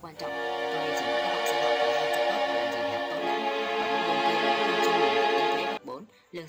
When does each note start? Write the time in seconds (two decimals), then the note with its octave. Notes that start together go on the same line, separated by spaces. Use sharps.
0.18 C#4 F4 A#4 D5 F#5
3.17 A3 C#4 F4 G#4